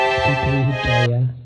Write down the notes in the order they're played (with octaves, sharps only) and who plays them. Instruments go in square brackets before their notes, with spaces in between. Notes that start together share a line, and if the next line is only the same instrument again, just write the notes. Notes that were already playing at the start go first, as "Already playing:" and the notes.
Already playing: [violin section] G4 C5 E5 A5
G#4 C5 D#5 G#5